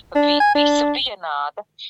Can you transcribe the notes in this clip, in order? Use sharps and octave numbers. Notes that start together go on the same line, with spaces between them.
D4
G#5
D4